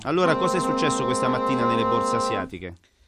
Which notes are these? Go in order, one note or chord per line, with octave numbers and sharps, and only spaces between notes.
G#3 A#3 C4